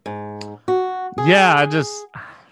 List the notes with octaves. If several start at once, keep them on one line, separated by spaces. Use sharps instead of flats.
G#2
F#4
G#4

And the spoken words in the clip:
Yeah, I just